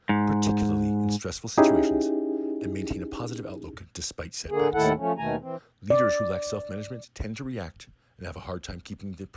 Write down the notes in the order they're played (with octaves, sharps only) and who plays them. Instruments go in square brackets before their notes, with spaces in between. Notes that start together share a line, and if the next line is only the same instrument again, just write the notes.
[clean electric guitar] G#2
[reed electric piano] C#4 D#4 E4 G4 G#4
[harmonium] D3 A#3 G#4
D#2 A2 D#3 E4 A4 F#5
F3 A3 C#4
D#2 B2 D#3 A3 G#5 A#5
E3 C4
[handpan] D5